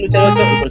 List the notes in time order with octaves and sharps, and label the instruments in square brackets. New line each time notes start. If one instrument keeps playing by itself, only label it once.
[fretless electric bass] A#2
[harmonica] G#4
[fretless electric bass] G#3
[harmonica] A#4
[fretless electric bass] A#2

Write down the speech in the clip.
luchar 8 y por